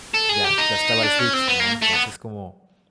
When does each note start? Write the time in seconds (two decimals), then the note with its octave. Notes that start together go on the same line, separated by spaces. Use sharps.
0.14 A4
0.29 G#4
0.44 G4
0.58 D#4
1.03 D4
1.19 C#4
1.34 C4
1.48 B3
1.60 A#3
1.82 A3
1.93 B3